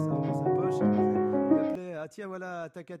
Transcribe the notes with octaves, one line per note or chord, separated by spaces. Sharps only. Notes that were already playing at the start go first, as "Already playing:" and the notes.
Already playing: D#3
C#3
C#3
F#4
F#4
G#2
F#4
F#4
C#4
D#4